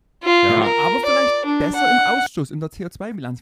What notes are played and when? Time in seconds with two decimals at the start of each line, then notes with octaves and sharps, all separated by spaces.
0.24 F4
0.63 A#4
1.06 D5
1.45 D4
1.75 F#5